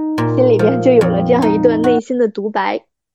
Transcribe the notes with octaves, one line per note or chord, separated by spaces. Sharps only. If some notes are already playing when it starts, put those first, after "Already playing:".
Already playing: D#4
A#2
F3
F2
D#4
F#4